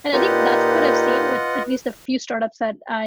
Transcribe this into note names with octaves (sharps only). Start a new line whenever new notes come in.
A#2 D#4 F4 G4 B4 D#5 F#5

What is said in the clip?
And i think that's what i've seen with at least a few startups that i